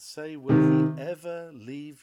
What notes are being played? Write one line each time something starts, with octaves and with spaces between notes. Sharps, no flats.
C3 D#3